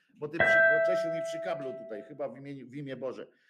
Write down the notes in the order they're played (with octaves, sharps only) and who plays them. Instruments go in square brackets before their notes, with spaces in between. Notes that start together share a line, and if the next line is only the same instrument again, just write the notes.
[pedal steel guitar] E5 G6